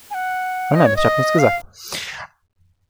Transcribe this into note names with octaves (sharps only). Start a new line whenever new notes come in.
G#5
F#5
D#5
C#5
D#5
F5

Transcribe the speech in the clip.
Nein, nein, ich habe nichts gesagt.